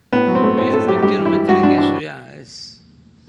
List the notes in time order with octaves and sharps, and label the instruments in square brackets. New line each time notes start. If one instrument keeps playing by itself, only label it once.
[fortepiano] A2 B3
F#3
C4
A3
A2 C4
A2 A4
F#3 G4
G2 G4
E3
E4
G3
G2 F#4
G2 D4
E3 D4